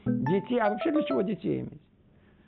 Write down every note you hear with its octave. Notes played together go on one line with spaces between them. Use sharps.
B2 G#3 B3
A5
F#5
E5
D5
E5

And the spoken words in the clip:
Детей, а вообще для чего детей иметь?